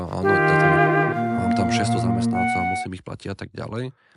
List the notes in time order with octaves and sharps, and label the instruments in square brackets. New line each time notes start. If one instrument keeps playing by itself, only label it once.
[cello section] D#3 F4 [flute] G4
[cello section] A#2 [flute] F5
[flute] F#5